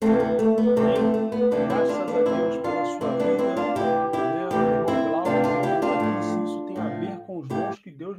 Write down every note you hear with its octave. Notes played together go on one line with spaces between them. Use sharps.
D2 C3 E3 A3 C4
B3
A3
B3
D2 C3 E3 A3 C4
A3 C4
A3
B3
D2 C3 E3 B3 D4
C4 E4
D4 F4
B3 D4
D2 C3 E3 C4 E4
D4 F4
D2 C3 E3 C4 E4
B3 D4
C4 E4
D4 F4
D2 C3 E3 E4 G4
E4 G4
D2 C3 E3 E4 G4
C4 E4
D2 C3 E3 D4 F4
D4 F4
E4 G4
D4 F4
A2 F3
A2 F3
A2 F3 E4 G4